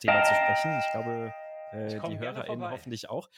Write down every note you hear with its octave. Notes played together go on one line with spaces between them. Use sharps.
D#5 F5 G5 A5 A#5